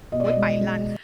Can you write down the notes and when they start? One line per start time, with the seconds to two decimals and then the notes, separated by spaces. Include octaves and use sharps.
0.12 B2 D#5
0.20 D5
0.28 D#5
0.36 G#3
0.60 G#3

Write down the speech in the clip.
我会摆烂，